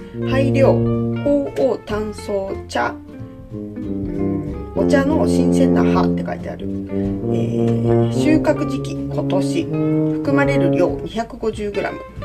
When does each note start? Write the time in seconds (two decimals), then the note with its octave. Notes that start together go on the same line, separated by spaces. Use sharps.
0.14 A#2
3.52 G#2
3.83 G2
4.14 G2
4.76 F2
5.06 F2
6.60 G2
6.91 G2
7.22 A#2
7.52 A#2
7.84 A#2
8.14 C3
8.45 C#3
8.76 C#3
9.07 C#3
9.68 D#3
10.30 C#3